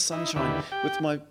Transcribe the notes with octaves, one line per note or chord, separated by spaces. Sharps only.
D#4 E4
D#2 D3 E4 G4 B4
G4 G5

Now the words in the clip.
sunshine with my,